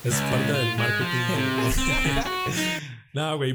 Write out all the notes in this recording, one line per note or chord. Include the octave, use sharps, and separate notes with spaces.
C#2
F4
G#3
F3
C3
C4
C#3
F#4
D#4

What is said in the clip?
Es parte del marketing de. no, güey.